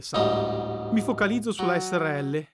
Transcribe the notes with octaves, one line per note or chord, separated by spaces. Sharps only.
A1 D2 G#2 G3 D#5
F#3